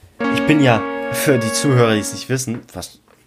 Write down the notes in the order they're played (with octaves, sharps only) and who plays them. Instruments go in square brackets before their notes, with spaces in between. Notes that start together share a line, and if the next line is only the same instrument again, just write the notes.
[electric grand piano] A#3 C#4 [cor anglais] C#5
[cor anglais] C#5